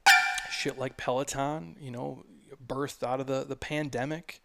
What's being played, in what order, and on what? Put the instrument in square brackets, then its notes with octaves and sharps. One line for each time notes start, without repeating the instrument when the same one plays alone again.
[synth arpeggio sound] F#5 G5 F6 G6 A6 D7